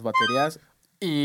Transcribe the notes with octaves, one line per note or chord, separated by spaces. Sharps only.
C6
G6
D#6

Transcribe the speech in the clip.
baterías. Y